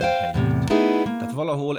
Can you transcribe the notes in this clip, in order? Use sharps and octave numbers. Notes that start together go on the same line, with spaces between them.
C5 F5 G5
E2 A2 C3
A3 B3 D#4 E4 G#4
A#3